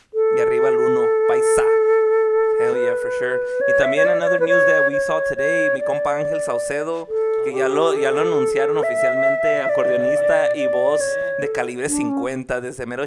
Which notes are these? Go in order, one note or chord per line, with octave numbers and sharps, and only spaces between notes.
A4
B4
C#5
E5
C#5
D5
D5
C#5
B4
C#5
C#5
C#5
D5
A4
G4
A4
E5
D5
D5
C#5
A4
D4
C#4